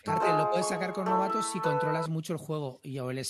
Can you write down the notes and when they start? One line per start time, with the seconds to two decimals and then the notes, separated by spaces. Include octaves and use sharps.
0.07 A3
0.20 G#3 F4 C5
0.61 C#6
1.06 A3 E4
1.29 E5
1.64 B4 E6